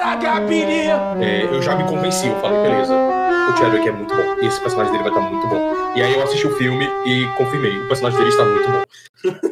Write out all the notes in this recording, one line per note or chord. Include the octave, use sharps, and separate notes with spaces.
A#3
G#3
G3
G3
F#3
F3
F#3
F#3
G3
G#3
C4
C4
F#4
F4
E4
G4
G4
F#4
E4
E4
E4
D#4
F#4
G4
G#4
G4
G#4
G4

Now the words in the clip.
I got beat here. É, eu já me convenci, eu falei: Beleza, o Chadwick é muito bom, e esse personagem dele vai estar muito bom. E aí eu assisti o filme e confirmei: o personagem dele está muito bom.